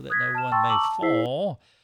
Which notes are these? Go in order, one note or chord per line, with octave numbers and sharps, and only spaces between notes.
D#6 F#6 G#6 A#6 B6
A5 F6 E7
G5 A5 C6 C#6 E6 A6
A5 A#5 C#6 D6 E6 F#7
A5
E4 G#4 C5 E6 B6 C7